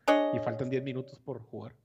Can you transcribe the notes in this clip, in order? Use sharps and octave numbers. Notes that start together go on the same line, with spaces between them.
D4 G#4 C#5 D#5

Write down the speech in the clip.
Y faltan 10 minutos por jugar.